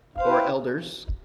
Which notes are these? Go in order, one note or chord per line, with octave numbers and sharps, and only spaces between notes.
E4 B4 C5 F5 G5